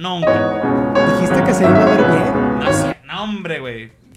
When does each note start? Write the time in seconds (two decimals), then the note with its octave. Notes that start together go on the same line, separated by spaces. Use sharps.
0.22 D#5
0.27 G#2 E3 B3 C#5
0.61 C#2 B2 G#3 C#4
0.95 C#2 B2 G#3 C#4 C#5
1.30 G#1 G#2 D#3 F#3 C#4
1.64 G#1 G#2 D#3 F#3 C#4 E5
1.75 E5
1.87 C#5
1.98 C#2 B2 G#3 B3 B4
2.33 C#2 B2 G#3 B3
2.67 G#1 D#3 C#5